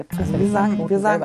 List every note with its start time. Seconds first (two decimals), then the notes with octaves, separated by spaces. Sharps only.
0.13 F3
0.20 F2
0.27 G3
0.34 B2
0.41 G#3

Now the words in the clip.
habe zufällig also wir sagen, wir sagen